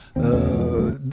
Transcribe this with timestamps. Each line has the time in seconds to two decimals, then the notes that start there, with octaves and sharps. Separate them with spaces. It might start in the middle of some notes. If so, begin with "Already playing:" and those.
0.16 D#2 C4
0.33 E2 C#3 A3 C#4
0.52 E2 G#2 F3
0.78 F#1 E2 G2 A3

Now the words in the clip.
euh,